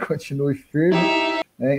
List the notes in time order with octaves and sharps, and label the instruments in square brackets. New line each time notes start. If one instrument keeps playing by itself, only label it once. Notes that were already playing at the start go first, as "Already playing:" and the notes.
[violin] D#4 E5 [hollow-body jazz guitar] E4 G4